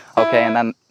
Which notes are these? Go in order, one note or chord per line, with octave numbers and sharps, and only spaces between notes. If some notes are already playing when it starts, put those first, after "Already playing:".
E4